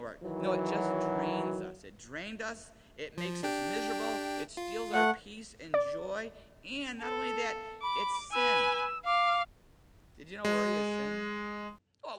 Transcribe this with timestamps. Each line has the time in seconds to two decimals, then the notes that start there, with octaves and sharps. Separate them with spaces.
0.23 D#3 E3 F#3
3.18 F3
3.43 D4 G4 G5
4.57 F4
4.93 A3 F#5
5.74 D5
7.01 A4
7.82 B5 D6
8.32 B4 G#5 E6
9.05 F5 D6
10.45 G#3